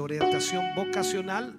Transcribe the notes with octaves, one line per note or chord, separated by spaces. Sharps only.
F#4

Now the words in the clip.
orientación vocacional,